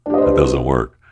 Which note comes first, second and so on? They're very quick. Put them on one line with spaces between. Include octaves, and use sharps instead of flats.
D4 G4 D#5 C5 B4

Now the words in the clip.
That doesn't work.